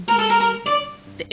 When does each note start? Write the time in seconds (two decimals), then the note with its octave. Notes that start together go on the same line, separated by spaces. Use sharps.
0.08 A#4
0.19 A4
0.30 A#4
0.41 A#4
0.66 D5